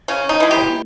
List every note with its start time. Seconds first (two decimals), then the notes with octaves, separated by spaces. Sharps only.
0.08 C#3 C#4
0.29 D#4
0.40 E3 G#3
0.51 G4